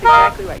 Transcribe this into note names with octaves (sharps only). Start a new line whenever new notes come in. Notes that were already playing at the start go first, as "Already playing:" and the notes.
A#4 D#5 F5